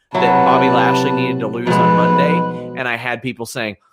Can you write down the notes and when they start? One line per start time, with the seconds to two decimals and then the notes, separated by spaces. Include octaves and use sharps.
0.14 C3 F#3 E4 B4 A5
1.67 B1 B2 F3 G#3 B4